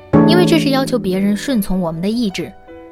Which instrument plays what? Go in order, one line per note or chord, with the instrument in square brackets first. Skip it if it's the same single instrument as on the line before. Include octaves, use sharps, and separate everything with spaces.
[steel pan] E3 A3 D4 G#4 C#5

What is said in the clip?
因为这是要求别人顺从我们的意志。